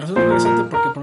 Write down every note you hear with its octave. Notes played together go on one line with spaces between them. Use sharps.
A#2 F3 C5
A#4
A#4
A#4